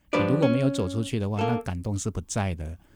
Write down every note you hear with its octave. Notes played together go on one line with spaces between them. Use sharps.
F3 D4 G4 B4 D5
C#4
A#3 A4